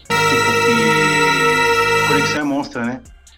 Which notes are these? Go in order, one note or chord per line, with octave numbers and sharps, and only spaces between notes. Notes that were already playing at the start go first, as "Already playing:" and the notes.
G#1 A#4 E6 B6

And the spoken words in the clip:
Tipo que. Conexão é monstra, né?